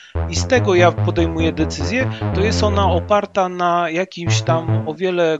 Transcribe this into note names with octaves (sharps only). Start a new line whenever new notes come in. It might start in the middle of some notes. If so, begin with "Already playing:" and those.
E2
F2
G#2
A2
G#2
E2
F2
E2
F2
A2
G#2
E2
F2
A2
B2
A2